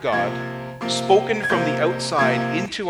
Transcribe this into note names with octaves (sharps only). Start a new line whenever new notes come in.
A6
C3 F3 A#3 G#6
C3 F3 A#3
G#6
C3 F3 A#3 G6
C3 F3 A#3 G#6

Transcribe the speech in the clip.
God, spoken from the outside into